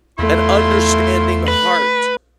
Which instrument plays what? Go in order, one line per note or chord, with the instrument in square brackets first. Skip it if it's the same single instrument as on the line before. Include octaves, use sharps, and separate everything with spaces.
[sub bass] E2 [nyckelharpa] A3 [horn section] E4 F4 C6
[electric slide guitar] B4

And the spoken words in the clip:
an understanding heart.